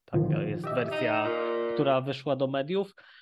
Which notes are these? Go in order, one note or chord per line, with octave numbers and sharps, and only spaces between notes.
A#2 D#3 F3
G4 D#5 E5
D#4
A#2